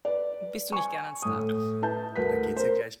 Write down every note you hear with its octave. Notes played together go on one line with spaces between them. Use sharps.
B4 D5
G#5 C#6
A2 D#6
E4 B4 A5 G6
D2 A#4 B4 B6
A#4 C5